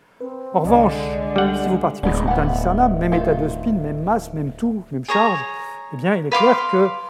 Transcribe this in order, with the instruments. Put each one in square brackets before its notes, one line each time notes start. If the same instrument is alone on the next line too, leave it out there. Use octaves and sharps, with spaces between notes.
[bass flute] C4 [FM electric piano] B4
[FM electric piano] C2 D#5 G#5 [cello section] D3 G#3 [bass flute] D5
[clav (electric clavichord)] G3 F#5
[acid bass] D1 [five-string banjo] G#3 B3 D4
[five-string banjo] B3 F#5
D#3 A3 F4
[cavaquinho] G#4 C#5 A#5
B4 F5 C6 D6